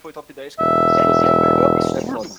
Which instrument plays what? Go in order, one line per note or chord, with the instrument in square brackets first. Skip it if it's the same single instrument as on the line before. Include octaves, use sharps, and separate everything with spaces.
[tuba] E1 [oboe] E5